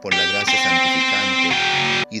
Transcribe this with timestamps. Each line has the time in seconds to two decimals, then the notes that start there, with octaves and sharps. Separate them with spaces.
0.12 G4
0.48 C4
1.51 F#3 G5